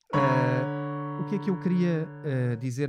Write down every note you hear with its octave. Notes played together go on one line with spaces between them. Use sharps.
D3 C#5 A#5 B5 C#6